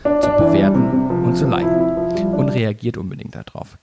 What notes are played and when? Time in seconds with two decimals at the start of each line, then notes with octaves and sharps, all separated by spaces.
0.05 D4
0.23 D4
0.40 E3
0.58 G3
0.75 C3
0.93 C3
1.10 F3
1.28 C3
1.45 F3
1.62 E4
1.80 E4
1.97 F3
2.14 G3
2.33 D4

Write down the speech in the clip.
zu bewerten und zu liken. Und reagiert unbedingt darauf.